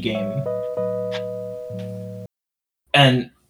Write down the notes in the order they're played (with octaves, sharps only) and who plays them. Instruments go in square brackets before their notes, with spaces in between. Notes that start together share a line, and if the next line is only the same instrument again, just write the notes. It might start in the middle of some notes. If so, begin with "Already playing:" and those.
Already playing: [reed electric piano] A2 F#3
C#5 E5
B4 D#5
A2 F#3 B4 D#5
A2 F#3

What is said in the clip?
game, and